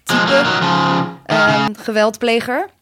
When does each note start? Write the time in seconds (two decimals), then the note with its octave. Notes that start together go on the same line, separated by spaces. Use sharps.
0.10 F3 G#3
0.27 F#3 A#3
0.45 D#3 F#3
0.62 C#3 F3
1.31 D#3
1.48 C#3